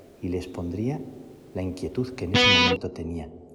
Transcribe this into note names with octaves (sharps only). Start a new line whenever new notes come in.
B3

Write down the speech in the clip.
y le expondría la inquietud que en ese momento tenía